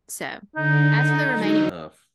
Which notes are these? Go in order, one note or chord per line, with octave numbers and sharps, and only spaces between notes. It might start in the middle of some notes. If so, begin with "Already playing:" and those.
D3 D#4
F#3 D#4